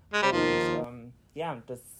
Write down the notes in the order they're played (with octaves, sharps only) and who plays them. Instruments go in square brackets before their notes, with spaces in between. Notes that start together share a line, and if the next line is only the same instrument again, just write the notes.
[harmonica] G#3
G3
[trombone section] D#2 D#3 A#3 D#4 [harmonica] F3